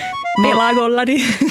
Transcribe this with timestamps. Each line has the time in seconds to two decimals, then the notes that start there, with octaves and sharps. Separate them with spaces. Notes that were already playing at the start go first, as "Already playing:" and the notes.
0.01 F#5
0.13 C#6
0.24 F5
0.36 B5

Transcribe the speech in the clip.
pelagolla. Niin.